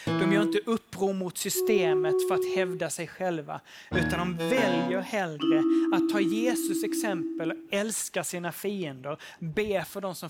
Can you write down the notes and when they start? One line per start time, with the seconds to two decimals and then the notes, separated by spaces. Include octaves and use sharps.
0.07 E3
1.55 F#4
3.92 D#2 A#2 G#6
4.10 D#2 F7
4.38 E3
4.56 C#3 B3 C#4 G6
5.40 C#4 D#4 E4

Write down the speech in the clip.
De gör inte uppror mot systemet för att hävda sig själva, utan de väljer hellre att ta Jesus exempel, älska sina fiender, be för de som